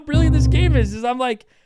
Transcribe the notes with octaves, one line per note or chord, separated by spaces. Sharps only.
C2 A#2 C4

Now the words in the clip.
brilliant this game is. Is I'm like,